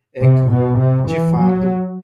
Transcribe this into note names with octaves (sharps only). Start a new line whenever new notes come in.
C3
B2
C3
E3
F#3